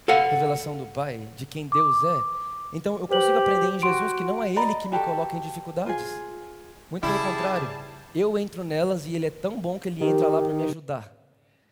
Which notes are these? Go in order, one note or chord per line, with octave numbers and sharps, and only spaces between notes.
A4 F5 F#5
D6
G4 B4 C5 F#7
F#4 C6 D7
D5 D#5 A#5 B5
F#4 G4 A4
F4 G#4
C#3 G3 E4 G#4 A5
D#3 G4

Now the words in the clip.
revelação do Pai, de quem Deus é, então eu consigo aprender em Jesus que não é Ele que me coloca em dificuldades. Muito pelo contrário, eu entro nelas e Ele é tão bom que Ele entra lá para me ajudar.